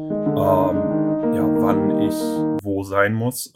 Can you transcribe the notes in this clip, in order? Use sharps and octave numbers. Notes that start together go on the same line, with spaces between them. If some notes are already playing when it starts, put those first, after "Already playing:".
Already playing: D#3
G#3
D3
D#4
D4
G#3
D#3
D#4
A#3
D#3
A#3
G3
D#4
D#4
A#3
D#3